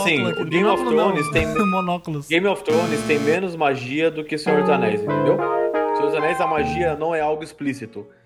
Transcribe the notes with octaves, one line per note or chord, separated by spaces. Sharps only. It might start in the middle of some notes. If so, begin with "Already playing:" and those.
F6
F4
G4
D6
A3
D#6
A#2 A3
F#3 G#4 A4
D3 E4 B4 C5
F4 G#4 A#4 D#5
D#4 G#4 A#4
G5 C6
D#2 G5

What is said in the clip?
assim, aqui. o Do Game of binóculo não, Thrones tem- monóculos. Game of Thrones tem menos magia do que Senhor dos Anéis, entendeu? Senhor dos Anéis, a magia não é algo explícito.